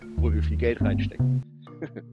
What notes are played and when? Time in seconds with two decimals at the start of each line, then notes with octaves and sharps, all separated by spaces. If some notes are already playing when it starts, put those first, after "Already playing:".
0.18 D#2
0.80 G1 A3 B3 C4
1.19 C3 B3